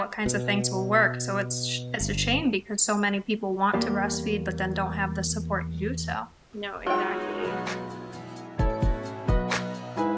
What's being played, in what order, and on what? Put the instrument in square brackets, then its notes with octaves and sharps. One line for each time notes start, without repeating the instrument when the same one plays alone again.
[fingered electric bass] B2
G1
[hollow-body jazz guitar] E2 G3 A#3 G4 D5
[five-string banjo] F#3 G5 [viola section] G#3 D#4 F#4 [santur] F4 E6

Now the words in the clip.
what kinds of things will work so it's it's a shame because so many people want to breastfeed but then don't have the support to do so no, exactly.